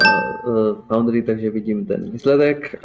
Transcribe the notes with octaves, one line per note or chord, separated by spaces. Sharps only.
A5 G6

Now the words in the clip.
uh, Foundry, takže vidím ten výsledek.